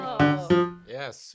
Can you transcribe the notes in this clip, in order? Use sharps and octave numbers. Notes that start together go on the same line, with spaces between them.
D3
F3